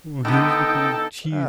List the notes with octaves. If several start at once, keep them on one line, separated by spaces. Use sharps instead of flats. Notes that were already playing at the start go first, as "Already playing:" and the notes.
D3 B3 D#4 A4 G5